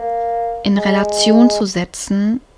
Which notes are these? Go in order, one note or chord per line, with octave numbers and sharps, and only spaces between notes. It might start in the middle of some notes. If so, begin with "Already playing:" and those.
Already playing: A#3
G#3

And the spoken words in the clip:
in Relation zu setzen